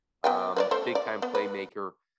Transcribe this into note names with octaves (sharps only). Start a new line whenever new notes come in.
B3 G5 G#5
B4 C5 D5
A3 C5
D5
B3
B4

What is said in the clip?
um, big time playmaker.